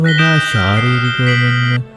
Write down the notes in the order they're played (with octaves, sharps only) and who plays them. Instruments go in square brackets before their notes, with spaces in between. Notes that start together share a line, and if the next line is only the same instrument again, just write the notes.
[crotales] F#6 A#6 B6 G7
D#6 G6 D7 E7
F6
C7
G7
B6 C7 D7 F#7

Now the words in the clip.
වඩා ශාරීරිකව මෙන්ම